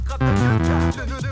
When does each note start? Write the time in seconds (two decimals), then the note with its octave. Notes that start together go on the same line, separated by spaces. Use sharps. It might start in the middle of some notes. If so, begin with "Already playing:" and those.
0.21 C3
0.30 G2
0.40 B2
0.50 A2
0.60 E2